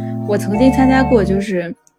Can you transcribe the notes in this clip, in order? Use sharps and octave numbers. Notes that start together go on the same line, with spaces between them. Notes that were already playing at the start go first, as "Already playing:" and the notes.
Already playing: A#2 A3 C4
D2 D3 G3 A#3 F#5 A5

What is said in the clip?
我曾经参加过，就是。